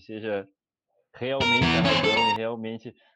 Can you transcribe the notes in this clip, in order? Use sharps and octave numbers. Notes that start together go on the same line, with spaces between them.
A#4
E3 B3
C#4 C5
A4
A#5